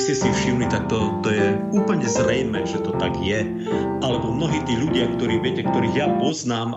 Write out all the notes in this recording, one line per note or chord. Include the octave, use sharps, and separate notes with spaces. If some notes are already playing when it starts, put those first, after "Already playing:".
Already playing: G4
D2 C3 G3
E2 C3 G3
G2 F3
A2 E3 G3 G4
A2 G3 A4
A#4
D2 D3 F3 C5
F2 E3 G3 A#4
A4
D2 C3 F3
A2 F3
A4
E2 C3 E3 G3 G4
D2 C3 E3
E2 C3 E3
C2 A#2 F3
G2 D3 F3
F2 C3 E3 G3
A2 E3 G3 F4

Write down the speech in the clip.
ste si všimli, tak to, to je úplne zrejme, že to tak je. Alebo mnohí tí ľudia, ktorí, viete, ktorých ja poznám